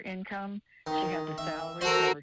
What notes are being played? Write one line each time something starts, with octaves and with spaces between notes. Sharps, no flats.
D#3
E5
F#4 A4 A#4 C5